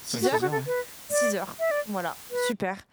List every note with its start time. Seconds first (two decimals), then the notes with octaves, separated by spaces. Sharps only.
0.22 F#4
0.32 A4
0.41 F#4
0.51 A4
0.67 B4
1.11 D5
1.59 E5
1.71 D5
2.31 B4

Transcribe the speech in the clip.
6 heures heures, ouais. 6 heures. Voilà, super.